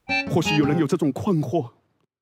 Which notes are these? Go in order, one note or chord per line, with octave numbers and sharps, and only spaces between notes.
C#4 G5 A5
A3
G#3 G#5 A#5
C3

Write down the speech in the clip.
或许有人有这种困惑，